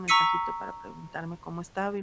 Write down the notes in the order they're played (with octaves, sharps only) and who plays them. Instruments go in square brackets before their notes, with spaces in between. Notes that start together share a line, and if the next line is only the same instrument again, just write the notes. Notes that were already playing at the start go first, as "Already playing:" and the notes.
[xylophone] A#5 C#6 E6 B6 C#7 D#7